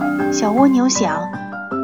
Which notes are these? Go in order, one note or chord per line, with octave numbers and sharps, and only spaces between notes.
D4 G5
G4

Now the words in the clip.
小蜗牛想